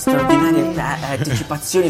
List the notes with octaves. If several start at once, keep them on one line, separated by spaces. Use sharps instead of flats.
C4
C4
E4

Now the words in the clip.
straordinarie eh, anticipazioni